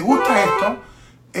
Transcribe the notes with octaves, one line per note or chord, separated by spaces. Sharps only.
F4 A4
G4 B4
A4 C5
G4 B4
A4 C5
G4 B4